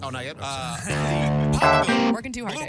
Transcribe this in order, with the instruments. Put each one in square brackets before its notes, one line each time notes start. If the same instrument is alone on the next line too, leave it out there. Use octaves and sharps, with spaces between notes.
[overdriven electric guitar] D2
[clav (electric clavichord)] D#2 D3 [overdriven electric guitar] E5
[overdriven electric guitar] A#3 C4 [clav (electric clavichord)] G4